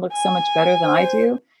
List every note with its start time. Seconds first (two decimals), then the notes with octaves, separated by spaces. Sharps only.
0.13 G#5
0.83 C5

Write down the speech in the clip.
looks so much better than I do.